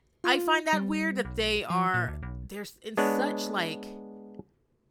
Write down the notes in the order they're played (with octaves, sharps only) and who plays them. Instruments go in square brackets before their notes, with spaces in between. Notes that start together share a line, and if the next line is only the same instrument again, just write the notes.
[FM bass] F4
G3
B1
F3
A#2
D2
B1
[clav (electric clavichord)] G#3 B3 D4 C#5 F#5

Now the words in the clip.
I find that weird that they are they're in such like